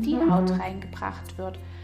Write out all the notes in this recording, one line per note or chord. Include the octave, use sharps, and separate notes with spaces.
B3
E4
F3
F#3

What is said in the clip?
die Haut reingebracht wird.